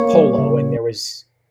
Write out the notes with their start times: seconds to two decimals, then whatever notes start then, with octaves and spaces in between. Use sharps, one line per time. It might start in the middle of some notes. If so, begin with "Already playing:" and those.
Already playing: A#3 C#5
0.13 G3
0.38 C#3